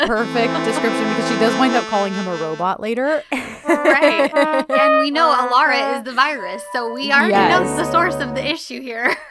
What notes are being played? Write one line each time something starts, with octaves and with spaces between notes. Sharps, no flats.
E3 A3 C4
D4
E4
D#4
D#5
B3
C#4
D5 B5
D2 A3 B3 D#4 C#5